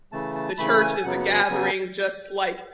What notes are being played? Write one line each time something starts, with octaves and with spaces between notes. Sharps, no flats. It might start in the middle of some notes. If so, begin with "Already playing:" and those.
C#3 E3 A3 A5
A5
C#3 E3 A3 B5
G#5
F#2 C#3 F#3 B3 F#5
F#5
G#5
C#3 F#3 B3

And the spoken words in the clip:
The church is a gathering just like